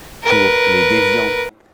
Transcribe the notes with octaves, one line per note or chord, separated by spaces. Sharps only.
A#4 B4